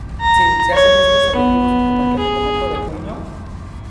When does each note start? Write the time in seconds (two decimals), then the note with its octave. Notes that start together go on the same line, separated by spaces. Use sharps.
0.21 A#5
0.74 C#5
1.37 B3
2.19 G#4